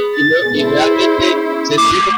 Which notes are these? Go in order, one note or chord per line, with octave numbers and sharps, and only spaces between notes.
A6
E4 C5
E4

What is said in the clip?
y, no, y realmente sentimos